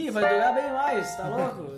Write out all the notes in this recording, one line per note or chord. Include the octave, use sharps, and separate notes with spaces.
D5 F5 A5 A#5
F5 A#5